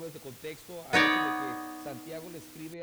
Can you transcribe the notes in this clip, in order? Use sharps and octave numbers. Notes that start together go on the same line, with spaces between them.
B3 D#4 C#5 D5